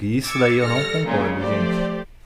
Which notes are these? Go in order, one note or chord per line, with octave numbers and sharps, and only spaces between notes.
D6 E6 G#6 A6 C#7
G2 A4 F6 A#6 C#7
D#2 A#2 C#3 F#3 G#3
F3 A3 G4 C5 D5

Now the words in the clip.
Isso daí eu não concordo, gente.